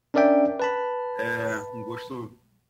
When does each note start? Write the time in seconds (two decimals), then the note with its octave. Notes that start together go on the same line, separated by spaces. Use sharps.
0.14 C#4 D4 A#4 D5 E5 G5
0.60 B4 A5 B5